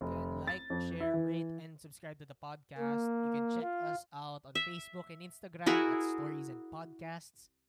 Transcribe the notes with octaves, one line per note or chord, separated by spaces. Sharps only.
F1
A6
F2
E4
E3
A#3
F4
E5
E4 F#4 G#4 A#4